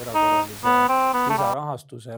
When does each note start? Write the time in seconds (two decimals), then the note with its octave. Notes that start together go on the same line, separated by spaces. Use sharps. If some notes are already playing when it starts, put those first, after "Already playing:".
0.14 D#4
0.64 B3
0.89 C4
1.13 B3
1.30 A3
1.38 G3